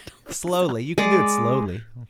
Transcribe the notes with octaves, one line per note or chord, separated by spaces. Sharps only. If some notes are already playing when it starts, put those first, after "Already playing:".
G#3 D5